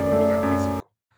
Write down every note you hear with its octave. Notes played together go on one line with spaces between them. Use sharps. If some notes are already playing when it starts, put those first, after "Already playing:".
Already playing: F#2 A3 D5
A3
F#2